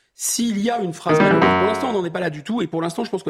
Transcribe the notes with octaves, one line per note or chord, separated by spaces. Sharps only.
D#3
G3
E3
F#2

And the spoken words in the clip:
s'il y a une phrase malheureuse. Pour l'instant, on n'en est pas là du tout, et pour l'instant, je pense que